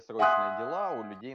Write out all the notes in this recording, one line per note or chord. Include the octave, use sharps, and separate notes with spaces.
E5 F#5 G#5 C6 D#6 F#6